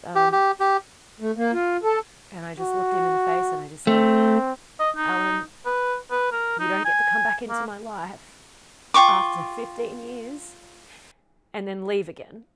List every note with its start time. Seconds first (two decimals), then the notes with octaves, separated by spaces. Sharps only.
0.15 G4
0.32 G4
0.60 G4
1.20 A3
1.37 A#3
1.52 F4
1.83 A4
2.60 F#4
3.87 A3 C4
4.80 D#5
4.96 D#4
5.65 B4
6.11 B4
6.32 A#4
6.59 D#4
6.85 G#5
7.49 A#3
8.94 F4 G5 C#6 D6